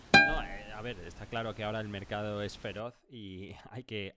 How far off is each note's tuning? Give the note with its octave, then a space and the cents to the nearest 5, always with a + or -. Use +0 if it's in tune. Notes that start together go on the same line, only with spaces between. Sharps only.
G5 +40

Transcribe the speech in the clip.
No, eh, a ver, está claro que ahora el mercado es feroz y hay que,